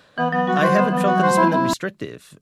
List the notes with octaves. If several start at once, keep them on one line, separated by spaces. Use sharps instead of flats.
E3 B3
F#3 B3
G3 F#4
F#3
G3 C5
D3 B3
E3
B3
F#3
G3 F#4
E3
A3 C5
B3 E4
C4
E4
B3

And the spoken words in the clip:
I haven't felt that it's been that restrictive.